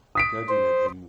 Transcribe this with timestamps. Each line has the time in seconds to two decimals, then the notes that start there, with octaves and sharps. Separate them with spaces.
0.15 D#6 B6 D7
0.49 C5